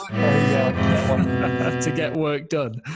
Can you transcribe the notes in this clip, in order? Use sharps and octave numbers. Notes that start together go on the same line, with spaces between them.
A2 G3 B3
F2 G#2 C3
B2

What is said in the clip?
Oh, okay, yeah, to get work done.